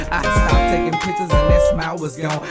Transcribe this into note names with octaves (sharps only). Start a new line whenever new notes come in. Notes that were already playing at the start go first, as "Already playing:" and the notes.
G#3 C5
A#3 C#4 F4
G#4
D4 C5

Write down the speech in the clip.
I stopped taking pictures and that smile was gone.